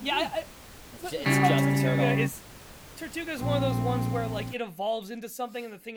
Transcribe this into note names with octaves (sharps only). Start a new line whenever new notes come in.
C#3 G3
A#1 C4